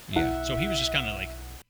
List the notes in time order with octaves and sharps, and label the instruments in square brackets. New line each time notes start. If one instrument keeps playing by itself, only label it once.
[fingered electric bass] B1 [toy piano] E4 [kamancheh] E5 [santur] F#5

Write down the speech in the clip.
Yeah. So he was just kind of like